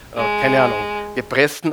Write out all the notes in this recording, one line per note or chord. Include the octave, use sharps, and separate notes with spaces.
G#3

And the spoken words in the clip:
äh, keine Ahnung, gepressten